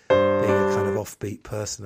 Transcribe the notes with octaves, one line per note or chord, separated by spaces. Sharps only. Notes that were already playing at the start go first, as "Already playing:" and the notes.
G2 C5
G3 D4 D5